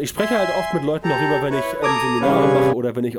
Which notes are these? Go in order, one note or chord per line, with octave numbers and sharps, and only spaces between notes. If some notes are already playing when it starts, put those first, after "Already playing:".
E5 G#5 C6
G4 A4 A#5
E4 B4 C#5
A4 A#5 D6 D#6 G#6
C3 G3 C#4 G#4 B4 C#5 F5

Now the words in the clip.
Ich spreche halt oft mit Leuten darüber, wenn ich ähm, Seminare mache oder wenn ich